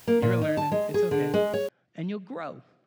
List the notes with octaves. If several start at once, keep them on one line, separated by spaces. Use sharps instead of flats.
A#3
A#2
D#4
A5
G#3
G#4
D3
G#3
C#5